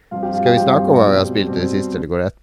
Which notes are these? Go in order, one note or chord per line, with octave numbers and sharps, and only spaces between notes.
G2 F3 C4 F4 F5
G4 G5
F4 F5
G4 G5
G2 F3 C4 G4 G5
B2 G3 C4
B2 G3 C4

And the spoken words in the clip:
Skal vi snakke om hva vi har spilt i det siste, eller går det rett